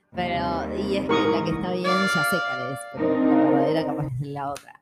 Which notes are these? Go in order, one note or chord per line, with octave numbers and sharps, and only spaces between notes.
D#2 C3 G3
G#2 E3 A#4 C#6 D#6
D5 F5
C4 D4 D#4 A#4